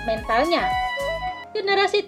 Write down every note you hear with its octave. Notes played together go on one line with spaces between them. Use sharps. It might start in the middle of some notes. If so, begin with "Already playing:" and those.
Already playing: G#5
C#6
F#5 B5
C#5
E5
F#5